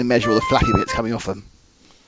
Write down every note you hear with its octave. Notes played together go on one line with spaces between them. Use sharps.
D5
C6
E6
C5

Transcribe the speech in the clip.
to measure all the flappy bits coming off them